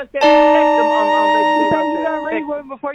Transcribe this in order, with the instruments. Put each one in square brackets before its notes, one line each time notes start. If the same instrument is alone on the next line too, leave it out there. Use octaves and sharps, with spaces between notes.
[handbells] D#4 D5 A5 [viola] A#5